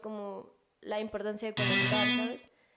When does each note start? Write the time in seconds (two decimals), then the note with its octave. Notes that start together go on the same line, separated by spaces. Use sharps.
1.58 B2
1.70 G3
1.81 B2
1.93 B3